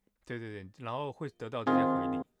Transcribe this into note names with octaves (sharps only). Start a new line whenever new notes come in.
D#3 C4 F4 G#4